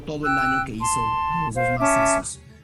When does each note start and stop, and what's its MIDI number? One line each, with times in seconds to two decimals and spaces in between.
0.23 0.61 79
0.23 0.61 88
0.23 0.61 90
0.80 1.47 81
0.80 1.47 84
1.55 1.75 72
1.55 1.75 77
1.79 2.17 61
1.79 2.17 76
1.79 2.17 81
1.79 2.17 86